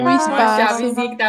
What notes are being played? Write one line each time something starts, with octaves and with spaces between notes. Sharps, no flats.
F4
D#4
C#4
B3
A#3
B3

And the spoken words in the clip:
Um uma espaço. chavezinha que tá